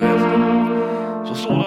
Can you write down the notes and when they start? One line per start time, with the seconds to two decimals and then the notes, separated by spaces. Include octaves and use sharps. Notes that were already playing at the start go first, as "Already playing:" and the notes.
Already playing: F3 A3 A#3 D4 F4
1.50 C#3 E3 G#3